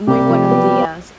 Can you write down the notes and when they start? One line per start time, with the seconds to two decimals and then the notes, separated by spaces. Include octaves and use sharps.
0.07 C3 G3 G4
0.29 F3
0.51 B3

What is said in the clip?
Muy buenos días,